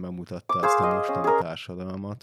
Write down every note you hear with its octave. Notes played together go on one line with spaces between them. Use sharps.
D6
G#4 C5 F5
D#5
C#4
G#4 A#4